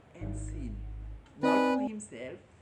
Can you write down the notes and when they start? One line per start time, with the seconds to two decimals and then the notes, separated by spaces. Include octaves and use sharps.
0.21 G#1
1.43 C4 D#4 B4 D5 D#5 G#5 A5